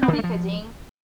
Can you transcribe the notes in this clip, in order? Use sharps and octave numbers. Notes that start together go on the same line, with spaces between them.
C4
D#3
D4
A3
F3